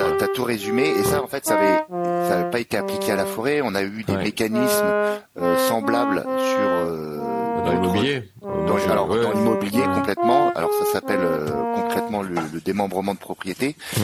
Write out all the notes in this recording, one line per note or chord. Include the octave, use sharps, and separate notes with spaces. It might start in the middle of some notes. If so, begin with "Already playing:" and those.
Already playing: G4
G4
D#4
F3
G3
G#3
C4
C#4
C4
A#3
G3
G3
C#4
F4
G#4
C4
A#3